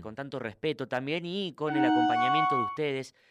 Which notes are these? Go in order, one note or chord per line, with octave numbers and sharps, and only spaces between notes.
D#4 F#5
C#6